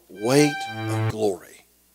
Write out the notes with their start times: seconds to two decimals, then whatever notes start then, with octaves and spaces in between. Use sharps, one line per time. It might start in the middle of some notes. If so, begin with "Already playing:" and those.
0.14 G5
0.65 A2